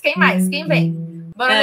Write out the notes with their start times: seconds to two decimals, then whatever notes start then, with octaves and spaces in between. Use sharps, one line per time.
0.17 F#3
0.67 E3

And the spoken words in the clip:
Quem mais? Quem vem? Bora é.